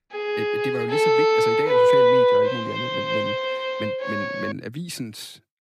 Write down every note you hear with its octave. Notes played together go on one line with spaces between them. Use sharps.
G#4
A4
B4
C5
C#5